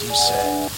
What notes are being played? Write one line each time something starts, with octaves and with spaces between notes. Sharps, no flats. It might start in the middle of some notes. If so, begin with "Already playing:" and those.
Already playing: G#4
D5 G#5
F#5
B4 D5
F#5
D4 E5